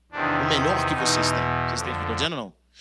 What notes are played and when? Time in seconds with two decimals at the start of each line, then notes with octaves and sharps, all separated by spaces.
0.11 E2 C3 D#3 D4
0.92 E2 B2 D#4
1.73 F2
1.78 D3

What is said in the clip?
O melhor que vocês têm. Vocês entendem o que eu estou dizendo ou não?